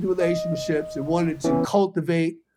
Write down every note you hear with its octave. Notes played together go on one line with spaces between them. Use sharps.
D#5
E3 B3 C#4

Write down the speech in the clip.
the relationships and wanted to cultivate